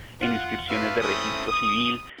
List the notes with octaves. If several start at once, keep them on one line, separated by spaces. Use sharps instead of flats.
F4 F#5
D4 F4 F#4 B4 E5 F5
G#3 A3 C4 C#4 E4 D#6
D#6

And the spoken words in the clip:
en inscripciones de registro civil.